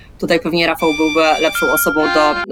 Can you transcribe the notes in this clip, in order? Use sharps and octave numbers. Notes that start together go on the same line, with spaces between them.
D6
F6
F4 G5